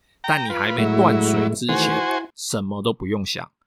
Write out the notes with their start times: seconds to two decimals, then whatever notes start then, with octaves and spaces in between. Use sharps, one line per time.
0.24 G5 A#5
0.50 F4 B4
0.78 A2 F#3 G#3 A3 E4
1.69 D#3 E3 A3 F#4 C5 G#5
2.01 E4